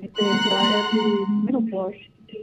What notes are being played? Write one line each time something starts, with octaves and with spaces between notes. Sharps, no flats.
F#5 A#5 C6 F#6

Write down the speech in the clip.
este, y menopause